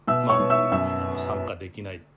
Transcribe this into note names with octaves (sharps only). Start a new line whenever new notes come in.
B2 E5 E6
C#5 C#6
B2
E5 E6
F#2 E5 E6